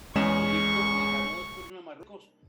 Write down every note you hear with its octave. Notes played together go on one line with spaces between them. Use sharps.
E2 G#3 C#4 C#6 E7